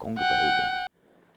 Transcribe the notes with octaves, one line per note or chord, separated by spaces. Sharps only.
F#5 G5